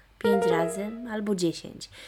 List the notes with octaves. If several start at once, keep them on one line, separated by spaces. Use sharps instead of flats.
A#4
F5
A#4
G#4
E5